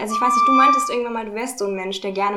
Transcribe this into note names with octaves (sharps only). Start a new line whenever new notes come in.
D6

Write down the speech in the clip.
Also ich weiß nicht, du meintest irgendwann mal, du wärst so ein Mensch, der gerne